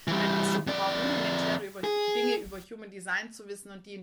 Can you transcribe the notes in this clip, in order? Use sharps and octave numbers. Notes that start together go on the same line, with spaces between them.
E3 G3
F2 D5
G#4